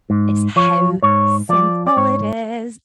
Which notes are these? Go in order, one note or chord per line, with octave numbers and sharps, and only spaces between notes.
G#2
F3 C#5
G#2 C#5
F3 D5
D5
G#2 C#5